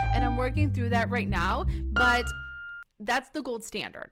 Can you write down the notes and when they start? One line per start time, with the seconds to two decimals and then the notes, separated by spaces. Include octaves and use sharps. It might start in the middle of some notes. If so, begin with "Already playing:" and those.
Already playing: A1 G5
0.18 D4
0.55 G2
0.92 G3
1.29 C2
1.67 C2
1.96 F6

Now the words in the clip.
And I'm working through that right now, but that's the gold standard.